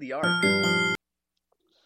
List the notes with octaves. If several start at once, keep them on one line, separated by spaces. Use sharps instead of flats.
F3 F6
G2 G3 C7
F3 G7